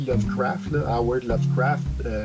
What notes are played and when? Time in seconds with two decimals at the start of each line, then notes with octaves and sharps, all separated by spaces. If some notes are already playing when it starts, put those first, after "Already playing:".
0.11 A2 G#3
0.24 G3 A#3
0.66 F1 C#2
1.30 C#3 F3
1.86 C2 D#3